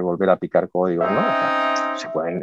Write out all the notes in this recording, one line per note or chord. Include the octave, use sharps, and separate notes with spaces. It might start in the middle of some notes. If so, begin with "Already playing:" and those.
C4 C#4 D#4 E5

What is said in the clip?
volver a picar códigos, ¿no? O sea, se pueden,